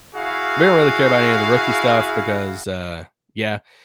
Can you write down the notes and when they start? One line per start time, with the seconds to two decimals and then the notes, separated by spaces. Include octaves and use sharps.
0.15 E4 F#4 G#4 F5